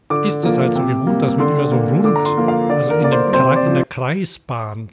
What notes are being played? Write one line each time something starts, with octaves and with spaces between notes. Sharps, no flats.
D3 D6
F3 A#3
C3
G3 A#3
D3 C6
A#3
D3 D6
A#5
C6
F3 A#3
F5
D3 D5
A#4
A#3 D5
C5
C3 C5
D5
F3